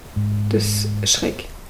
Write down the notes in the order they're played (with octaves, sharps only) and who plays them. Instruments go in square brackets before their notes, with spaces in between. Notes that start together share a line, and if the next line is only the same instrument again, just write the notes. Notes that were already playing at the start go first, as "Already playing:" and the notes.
[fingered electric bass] G#2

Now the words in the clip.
Das ist schräg.